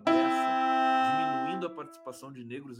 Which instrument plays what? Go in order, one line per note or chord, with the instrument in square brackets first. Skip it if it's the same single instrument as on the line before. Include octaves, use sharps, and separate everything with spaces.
[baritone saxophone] C4 [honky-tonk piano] E4